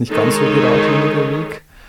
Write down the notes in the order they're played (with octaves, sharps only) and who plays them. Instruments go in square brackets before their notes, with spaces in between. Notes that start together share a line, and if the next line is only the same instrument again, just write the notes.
[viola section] D#3 G#3 D#4 G#4 A4 C#5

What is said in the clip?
nicht ganz so geradliniger Weg.